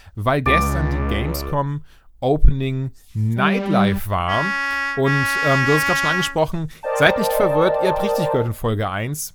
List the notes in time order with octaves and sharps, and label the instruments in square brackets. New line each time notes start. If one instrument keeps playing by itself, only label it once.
[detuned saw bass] C#2 [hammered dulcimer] D5
[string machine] G3
[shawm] C#4
C#4
[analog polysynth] A#4 C5 D5 D#5 G5 A5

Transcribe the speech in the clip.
weil gestern die Gamescom Opening Nightlife war. Und ähm, du hast es gerade schon angesprochen, seid nicht verwirrt, ihr habt richtig gehört in Folge 1.